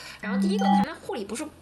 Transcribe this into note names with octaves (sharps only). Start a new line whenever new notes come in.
G3
G5
G3 G#5